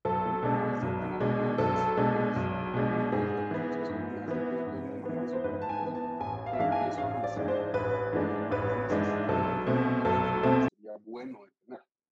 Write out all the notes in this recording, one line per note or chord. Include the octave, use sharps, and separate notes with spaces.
B1 A4
B2 G#3 D4
B1
B2 G#3 D4
B1 A4
B2 G#3 D4
B1
B2 G#3 D4
G#2 G#4
E3 B3
G#2
E3 B3
G#2
E3 B3
C5
G#2 B4
A5
G#5
E3 B3
A5
A1 G#5
F5
E5
G#2 E3 G#3 D4 F5
G#5
A1 F5
D5
G#2 E3 G#3 D4
C5
A1 B4
G#2 E3 G#3 D4
A1 B4
G#2 E3 G#3 D4
B1 A4
B2 A3 C4
B1 A4
B2 A3 C4